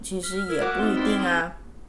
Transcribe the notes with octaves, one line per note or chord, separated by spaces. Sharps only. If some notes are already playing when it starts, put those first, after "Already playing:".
F6 B6
A#4 E6 G#6 E7
F#4 F5 F#5 D6 B6
C4 D#4 F6 A6 G7
E4 C5 D5 G5
G#4 C6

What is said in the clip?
其实也不一定啊。